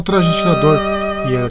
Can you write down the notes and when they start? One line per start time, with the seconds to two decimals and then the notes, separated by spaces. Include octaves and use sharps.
0.12 G3 D#5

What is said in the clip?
traje tirador, e era